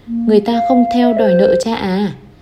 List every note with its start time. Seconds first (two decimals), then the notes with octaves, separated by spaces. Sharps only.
0.08 A#3
0.47 F5
1.02 E5
1.18 C5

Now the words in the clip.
người ta không theo đòi nợ cha à?